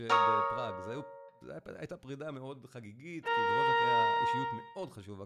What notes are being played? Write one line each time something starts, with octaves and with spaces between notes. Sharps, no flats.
A#4 C#5 C#6 D#6
A#4 A#5